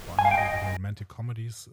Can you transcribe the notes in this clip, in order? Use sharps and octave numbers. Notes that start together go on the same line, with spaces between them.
G#5
F5
G5
D#5